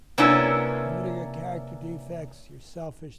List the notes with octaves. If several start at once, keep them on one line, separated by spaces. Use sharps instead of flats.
C3 A#3 B3 C#4 D4 E4